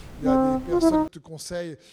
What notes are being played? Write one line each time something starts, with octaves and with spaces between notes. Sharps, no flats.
C4
F4
E4
D#4